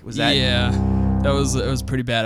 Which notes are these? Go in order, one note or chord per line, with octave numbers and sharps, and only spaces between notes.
C2 G2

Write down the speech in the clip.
Was that yeah, that was it was pretty bad.